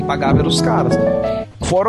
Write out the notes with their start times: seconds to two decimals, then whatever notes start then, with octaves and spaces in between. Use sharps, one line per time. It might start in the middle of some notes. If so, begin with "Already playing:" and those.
Already playing: E1 D3 F#4
0.25 E2 C#3 E3 G#3
0.58 E4
0.74 F#4
0.90 B1 B2 A3 C#5
1.07 D5
1.24 E5